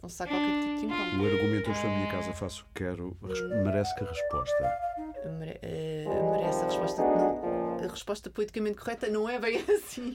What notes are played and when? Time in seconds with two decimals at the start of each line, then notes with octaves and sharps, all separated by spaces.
0.26 D4
0.89 F4
1.21 A#4
1.66 G#3
3.28 A#4
3.50 D5
3.66 E5
3.83 F#5
3.98 B4
4.16 D5
4.31 D6
4.47 D5
4.63 F5
4.82 F5
4.97 D#4
5.15 C#5
6.05 D#3 F3 G3 G#3
6.43 G#2 C3 D#3 F3 G3
6.97 A3 B3 D4 D#4 F#4 G#4
7.43 C#2 A#2 F3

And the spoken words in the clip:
vão cessar qualquer tipo de incómodo. O argumento eu estou em minha casa, faço o que quero, hum, merece que resposta? Mere, uh, merece a resposta que não a resposta politicamente correta não é bem assim.